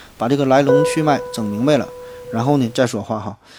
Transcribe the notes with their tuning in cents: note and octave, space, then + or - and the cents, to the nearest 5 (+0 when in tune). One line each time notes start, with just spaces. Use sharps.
B4 +5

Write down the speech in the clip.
把这个来龙去脉整明白了，然后呢再说话哈，